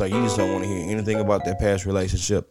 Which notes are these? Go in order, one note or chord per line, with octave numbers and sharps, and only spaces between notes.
A3 B3 F4 G4 B4
E4 F4 C#5 B5
B4 C#5 G#5
F5